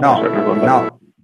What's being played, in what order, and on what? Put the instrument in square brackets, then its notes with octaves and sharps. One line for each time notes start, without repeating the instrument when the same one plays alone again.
[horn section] B2 F#3 A3 E4 E5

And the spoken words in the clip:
No, no,